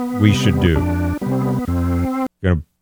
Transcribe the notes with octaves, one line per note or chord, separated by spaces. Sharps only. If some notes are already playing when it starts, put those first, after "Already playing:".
Already playing: B3
C3 G3
F2 D4
C3 G3 B3
C4
B3
F2 C4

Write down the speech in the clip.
we should do? Going to